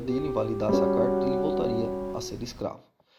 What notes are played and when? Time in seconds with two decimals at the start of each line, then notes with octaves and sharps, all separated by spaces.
0.04 G4
0.69 G3 C#4 F#4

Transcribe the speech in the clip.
dele, invalidar essa carta e ele voltaria a ser escravo.